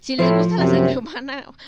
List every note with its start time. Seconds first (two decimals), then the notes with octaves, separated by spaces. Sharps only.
0.19 A2 F3 E4
0.58 F#2 C3